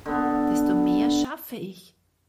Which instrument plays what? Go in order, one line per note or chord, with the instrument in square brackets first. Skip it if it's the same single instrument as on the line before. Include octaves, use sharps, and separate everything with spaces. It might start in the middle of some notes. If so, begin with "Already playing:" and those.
[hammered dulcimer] D3 B3